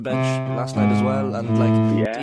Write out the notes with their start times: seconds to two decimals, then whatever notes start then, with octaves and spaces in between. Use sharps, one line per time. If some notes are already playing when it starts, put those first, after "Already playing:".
0.10 C3
0.75 G#2
1.45 A2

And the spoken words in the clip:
bench last night as well, and like yeah.